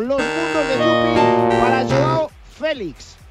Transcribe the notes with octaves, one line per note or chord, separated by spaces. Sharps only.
D#3 D4
A#2 D#5 C#6
A2 A#3 F#4 D#5 A5
G4 A4
C#2 C3